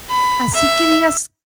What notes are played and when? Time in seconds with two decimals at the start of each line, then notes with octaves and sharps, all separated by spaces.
0.10 B5
0.54 E5